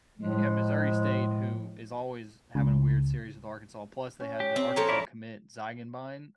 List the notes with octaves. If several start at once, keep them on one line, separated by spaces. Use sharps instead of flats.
A2 F3 G#3
C#2
C#4
G4
C4
F3 A4 C#5 A#5
E4 D5